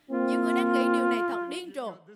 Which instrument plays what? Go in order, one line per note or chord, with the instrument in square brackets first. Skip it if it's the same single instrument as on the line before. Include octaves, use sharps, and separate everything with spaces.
[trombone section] A#3 C4 [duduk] F4